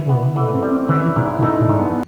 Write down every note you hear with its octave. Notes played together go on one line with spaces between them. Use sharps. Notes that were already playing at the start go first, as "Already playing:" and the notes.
Already playing: E3
B3
E3 A3
C4
G3
C4
E3 C#4
D4
G#2
E4
A3 D#4
D4
G#2
B3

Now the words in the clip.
Ngono are akhirnya ditut gurune.